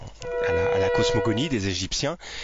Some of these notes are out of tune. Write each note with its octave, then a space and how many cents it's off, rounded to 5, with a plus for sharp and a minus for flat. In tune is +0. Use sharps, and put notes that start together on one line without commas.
B4 -30 E5 +30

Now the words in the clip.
à, la, à, la, cosmogonie des Égyptiens